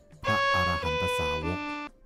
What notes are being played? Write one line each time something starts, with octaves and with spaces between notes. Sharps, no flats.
C#5
B4
D4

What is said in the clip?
พระอรหันตสาวก